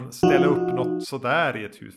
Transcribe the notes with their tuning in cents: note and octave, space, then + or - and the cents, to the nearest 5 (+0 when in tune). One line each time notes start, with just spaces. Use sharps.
F3 +0 D#4 -15 F#4 -25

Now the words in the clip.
man ställa upp något sådär i ett hus?